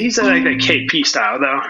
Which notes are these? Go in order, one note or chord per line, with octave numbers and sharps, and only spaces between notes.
F3 C4
A#2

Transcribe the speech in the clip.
He's like that KP style though.